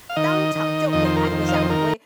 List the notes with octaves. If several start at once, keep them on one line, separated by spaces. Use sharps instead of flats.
F5
D#3 D#5
D#3
F2 D#5
C5
A#4
C5
D#3
F5
D#5
C5
D#3 A#4